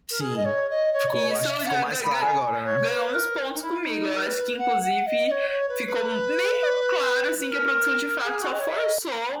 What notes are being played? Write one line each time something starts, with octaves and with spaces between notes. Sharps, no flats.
A#4
G#4
D#5
C#5
D#5
C#5
D#5
C#5
D#5
E5
E5
F#5
B5
A#5
G#5
C#5
B4
A#4
D#4
E4
E4
D#4
A#4
B4
F#5
F#5
D#5
D#5
C#5
C#5
B4
B4
B4
A#4
G#4
F#4
D#5
C#5
E5
D#5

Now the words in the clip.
Sim. Ficou, Isso acho ficou mais claro agora, né? Ganhou uns pontos comigo. Eu acho que, inclusive, ficou meio claro, assim, que a produção de fato só forçou